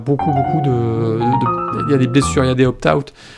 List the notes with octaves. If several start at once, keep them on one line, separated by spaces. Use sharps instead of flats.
F#2 G5
F#5
F5
D3 F3 F#5
F#2
D3 F3
A#2 G#5
A#5
F3 D#6
E6
A#2 D#6
E6
F3
E2 D6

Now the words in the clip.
beaucoup, beaucoup de, Il y a des blessures, il y a des opt-out.